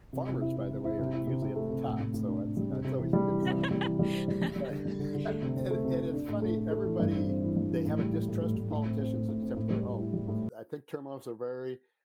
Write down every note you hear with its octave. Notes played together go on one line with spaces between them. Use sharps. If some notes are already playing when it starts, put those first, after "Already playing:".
C3
C3
E4
E4
C3
E4
C3
E4
C3
C3
A3
C3
A2
A2
A2
D4
A2
G3
C3
C3
E3
G3
E3
C3
E3
G3
E3
G3
C4
G3
G3
G3
D3
G3
D3
D3
A3
C3
C4
A3
C3
C3
D4
A2
A3
A3
A3
E3
G2
C4
C4
E3
G2
E3
A2
G3
A2
A2
A2
A2
A2
C4
C4
A2
A2
C4
A2
G3
A2
E4
G3
A2